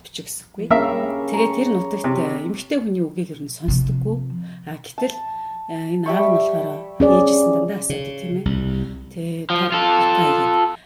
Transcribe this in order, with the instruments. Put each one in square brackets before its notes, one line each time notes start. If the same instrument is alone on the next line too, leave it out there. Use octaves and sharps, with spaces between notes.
[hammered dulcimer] C#3 G3 D4 [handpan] A#3 [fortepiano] A#4 E5 F5
[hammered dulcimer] A#5 C#6
[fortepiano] C3
[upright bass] C3 F3
[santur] A5
G3 E5 C#6
[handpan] C#4 G#4 D5
[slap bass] C#3
C2
[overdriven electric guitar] F3
F4 A4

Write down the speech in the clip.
бичих гэсэхгүй. Тэгээд тэр нутагт э, эмэгтэй хүний үгийг ер нь сонсдоггүй. А гэтэл э, энэ аав нь болохоор ээжсэн дандаа асуудаг тийм ээ. Тэгээ тор пикай гэдэг